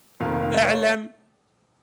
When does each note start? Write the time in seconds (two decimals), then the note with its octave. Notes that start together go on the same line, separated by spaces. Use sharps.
0.20 F1 F2 D#3 A#3 F5
0.42 F5
0.65 C#5